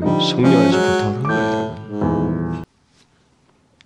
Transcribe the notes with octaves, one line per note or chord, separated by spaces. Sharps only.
D3 F3 G3 D#4
E3 F3 C#4 C#5
F#3 G#3
A2 D6 G6
G#2
D#1 E2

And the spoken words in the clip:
뭐 성령 안에서 불타오르는 거예요, 여러분.